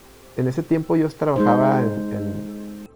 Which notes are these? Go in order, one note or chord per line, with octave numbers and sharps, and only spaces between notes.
G#3 D#4 C5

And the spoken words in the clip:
en ese tiempo yo trabajaba en, en,